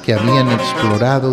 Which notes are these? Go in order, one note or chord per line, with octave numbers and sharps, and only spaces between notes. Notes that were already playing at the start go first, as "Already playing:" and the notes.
C#3 F3
D#4 C5
F#2 C3 G3
F#3 C4
D#3 A#3 C4
F4 G4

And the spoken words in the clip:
que habían explorado,